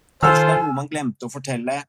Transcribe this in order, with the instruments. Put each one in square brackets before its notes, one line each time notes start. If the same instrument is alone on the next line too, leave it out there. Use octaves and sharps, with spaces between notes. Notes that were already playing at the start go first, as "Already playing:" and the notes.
[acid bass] D#3 [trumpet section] F4 A4 C5 [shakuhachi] G#5 [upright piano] E6 F6